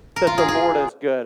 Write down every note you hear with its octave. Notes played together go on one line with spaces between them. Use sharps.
A#4
F4
G#4
G#4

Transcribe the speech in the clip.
that the Lord is good.